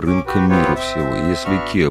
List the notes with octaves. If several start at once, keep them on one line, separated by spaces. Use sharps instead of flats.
C#4 D6
F#4 G4 B4
B3 C4 F4 G4 B4 C#5
C4 E5
B3 D4 F#4 E5 C#6 F6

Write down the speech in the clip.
рынка мира всего. И если Kia